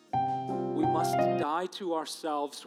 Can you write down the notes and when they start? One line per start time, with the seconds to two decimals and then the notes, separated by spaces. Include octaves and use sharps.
0.13 C3 G5
0.49 G3 C4 F4
0.83 C3 G5
1.00 F5
1.13 F5
1.18 G3 C4 F4 D#5